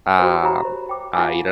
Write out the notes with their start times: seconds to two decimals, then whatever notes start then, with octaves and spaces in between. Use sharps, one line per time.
0.19 F#4 G4 C5
0.44 G4 C#5 E5 A#5 B5
0.65 C5
0.87 C5 G5 D6
1.14 E4 F4 F5 F#5 G#5 D6